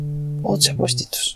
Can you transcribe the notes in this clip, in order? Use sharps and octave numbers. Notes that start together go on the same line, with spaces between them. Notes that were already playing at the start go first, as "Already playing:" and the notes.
Already playing: D3
D3
C#3
B2